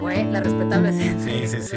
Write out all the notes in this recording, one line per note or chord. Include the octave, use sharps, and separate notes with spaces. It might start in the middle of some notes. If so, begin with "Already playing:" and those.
Already playing: D4
A2
A2
F3
A2
A2